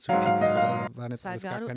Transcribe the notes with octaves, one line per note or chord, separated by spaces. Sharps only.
G#2 F#3 F5
F5
D#5
F5